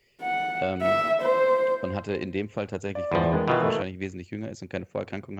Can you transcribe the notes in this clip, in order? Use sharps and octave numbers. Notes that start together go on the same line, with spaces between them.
F#5
E5
C5
D5
E2 F3
D#3 G#3 B3
B2 D#3 E3 F4
A3 A#3